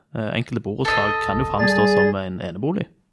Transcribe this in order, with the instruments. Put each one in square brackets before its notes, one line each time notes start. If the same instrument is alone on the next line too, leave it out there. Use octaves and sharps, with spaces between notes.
[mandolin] A4 D#5
[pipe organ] G3 A6 [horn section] G#4